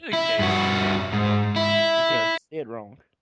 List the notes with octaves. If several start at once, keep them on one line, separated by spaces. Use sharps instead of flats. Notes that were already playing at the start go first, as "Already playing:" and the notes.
E4
G2 F#4
G#2
E4